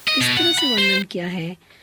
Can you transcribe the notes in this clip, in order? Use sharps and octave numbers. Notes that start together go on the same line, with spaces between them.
D#5
B2
F#5
B5
C5